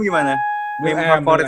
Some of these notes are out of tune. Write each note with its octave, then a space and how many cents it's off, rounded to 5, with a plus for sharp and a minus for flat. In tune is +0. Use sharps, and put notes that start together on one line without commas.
G#5 +5